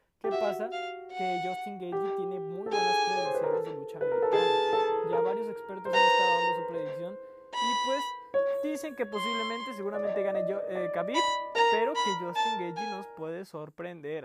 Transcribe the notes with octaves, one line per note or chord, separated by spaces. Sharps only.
G4
F#4 E5
F5
F#5
G4
A4
G#4 G#5
C#5
C5
B4
A#4
A4
B4
A#4
A4
G#4 A5
A4
A#4
C5
B4 A#5
C5
B5
C#5
C6
D5
D#5
D5
D#5
D5
B5
A#4 A#5
B5
A5
G#5